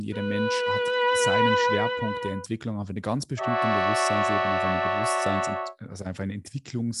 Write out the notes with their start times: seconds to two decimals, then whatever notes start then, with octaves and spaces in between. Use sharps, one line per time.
0.17 B4 B5
3.40 F#4 C#5 D5 E5 A5